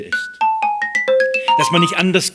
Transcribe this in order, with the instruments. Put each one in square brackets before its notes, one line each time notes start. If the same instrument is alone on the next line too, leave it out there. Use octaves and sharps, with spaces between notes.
[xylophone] F#6
A5
G#5
A#6
B6
C5
G#6
E7
A#5
C6
D#6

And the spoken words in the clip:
ist. Dass man nicht anders